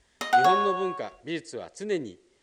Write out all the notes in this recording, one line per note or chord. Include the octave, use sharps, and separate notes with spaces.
D#5
F#5
C#5